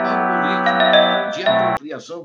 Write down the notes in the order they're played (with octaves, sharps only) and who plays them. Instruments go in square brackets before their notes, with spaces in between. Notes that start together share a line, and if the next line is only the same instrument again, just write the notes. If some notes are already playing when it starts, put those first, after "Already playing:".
Already playing: [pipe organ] F#3 B3 E4 G4 B4 [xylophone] E5
[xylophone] F5
E5
D#5
[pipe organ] B2 F#3 A3 C4 E4 [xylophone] E5